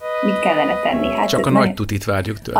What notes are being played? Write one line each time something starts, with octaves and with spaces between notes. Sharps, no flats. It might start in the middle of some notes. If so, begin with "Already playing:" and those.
Already playing: B4 D#5
B2 G#3 C#4 C#5 E5